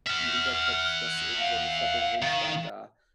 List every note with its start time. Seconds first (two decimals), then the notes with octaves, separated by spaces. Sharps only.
0.07 E5 F#5 F6
1.40 F5
2.22 D#3